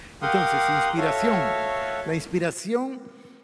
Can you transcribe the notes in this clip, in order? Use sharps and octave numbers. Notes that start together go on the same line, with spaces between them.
G4 A#4 F5 F#5 C6 D#6
F#4 A4 C#5 E5 F5